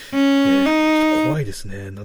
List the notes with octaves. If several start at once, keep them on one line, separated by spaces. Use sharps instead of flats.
C#4
D#4